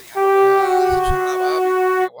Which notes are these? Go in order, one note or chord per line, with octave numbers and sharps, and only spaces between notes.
G4
F#4